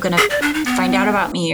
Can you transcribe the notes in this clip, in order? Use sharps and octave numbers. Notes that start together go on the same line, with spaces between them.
G#4
D5
D4
D#4
B3